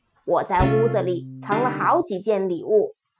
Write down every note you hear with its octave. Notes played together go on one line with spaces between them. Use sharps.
C3 A3 C#4 F4
D3 G3 A#3 D#4 G4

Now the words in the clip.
我在屋子里藏了好几件礼物。